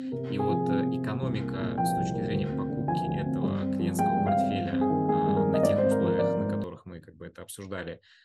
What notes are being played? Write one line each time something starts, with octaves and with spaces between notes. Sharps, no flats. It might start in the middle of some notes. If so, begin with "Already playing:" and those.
Already playing: C4
C3 A#4
C3
G#4
F3
C4
C3
C3
C2
A#3
A#2
F3 G5
C2
A#3
D2
C4
D3
F3 G#5
D2
C4
G2
C4
F3
G#3 G5
G2
F5
C4
G2
C4
G#4
D#3
G#3 G#4
G2
A#4
C4
D#5
G#2 D5
C4 C5
A#4
F3 A#4
G#3 D5
G#2